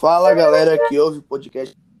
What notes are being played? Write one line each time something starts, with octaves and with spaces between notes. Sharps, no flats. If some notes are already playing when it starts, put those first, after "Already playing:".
A#4 D5
D#5
D5
C5
A#4 D5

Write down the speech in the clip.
Fala galera que ouve o podcast